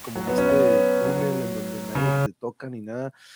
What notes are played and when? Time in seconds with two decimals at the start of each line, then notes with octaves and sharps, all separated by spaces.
0.15 F#3
0.27 B3
0.38 C#4
0.49 B3
1.05 F#3
1.95 C#3